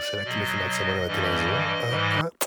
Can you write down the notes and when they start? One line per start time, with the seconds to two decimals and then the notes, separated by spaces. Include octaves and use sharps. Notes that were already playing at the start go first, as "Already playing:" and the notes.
Already playing: D5
0.25 B2 F#3 D#5
0.66 D#5
1.07 G2 E3 G3 D#5
1.89 G#2 E3 G3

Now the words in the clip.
Será que no final de semana vai ter mais um? Ah, ah.